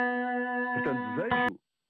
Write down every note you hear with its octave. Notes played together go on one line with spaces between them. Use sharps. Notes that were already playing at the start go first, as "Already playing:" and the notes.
Already playing: B3
B3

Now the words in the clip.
Portanto, desejo